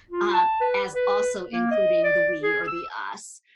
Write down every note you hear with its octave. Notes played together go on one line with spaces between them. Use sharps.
F4
A5
B4
B4
A#3
D#5
D5
G#4
E6